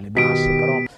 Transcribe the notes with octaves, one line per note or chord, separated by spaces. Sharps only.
B2 D#3 G4 B6 D7